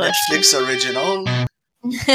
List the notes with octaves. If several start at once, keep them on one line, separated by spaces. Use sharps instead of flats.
G#5
G4
B2